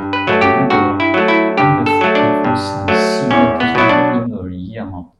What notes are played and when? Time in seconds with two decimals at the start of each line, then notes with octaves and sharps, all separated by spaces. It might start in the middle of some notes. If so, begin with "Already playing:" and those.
Already playing: G2
0.13 B4
0.27 F#3 A3
0.41 G4
0.70 G2 F#4
1.00 E4
1.14 F#3 A3
1.28 E4
1.57 G2 G4
1.86 A4
2.01 F#3 A3
2.15 D4
2.44 G2
2.88 F#3 A3
3.31 E2 C#4
3.60 B3
3.75 B2 F#3 E4
3.89 D4